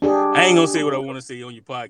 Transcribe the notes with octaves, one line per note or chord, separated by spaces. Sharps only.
D4 G4 G#4